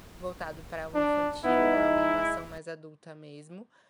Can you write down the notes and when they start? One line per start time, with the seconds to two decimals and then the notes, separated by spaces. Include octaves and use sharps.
0.94 D4
1.44 B3 D#4 E4
1.75 G#3